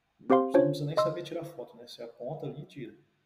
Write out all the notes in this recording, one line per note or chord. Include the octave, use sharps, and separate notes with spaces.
C4 G4 C5 F5 C6
C#4 D4 F4 C5 C#5
D#5 C6 E6